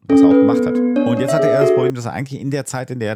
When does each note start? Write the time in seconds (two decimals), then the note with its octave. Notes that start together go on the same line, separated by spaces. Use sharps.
0.10 C#4 A4
0.31 A4 B4
0.53 B3
0.75 B3
0.96 D4 C#5
1.17 D4
1.28 E5
1.39 G#4
1.61 F#4 A4